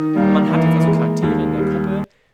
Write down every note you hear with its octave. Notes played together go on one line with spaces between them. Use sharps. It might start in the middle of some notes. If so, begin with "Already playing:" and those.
Already playing: D#3 D#4
G3 A#3
E3 A#3
G#3
D#2
G3